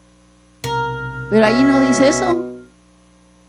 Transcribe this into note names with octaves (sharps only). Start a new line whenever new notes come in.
B1 C3 A#4
B2 C#4 E5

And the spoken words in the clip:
Pero ahí no dice eso.